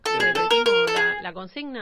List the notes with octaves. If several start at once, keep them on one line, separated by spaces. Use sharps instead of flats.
A4
G#4
A4
A#4
A#4
A4
G#4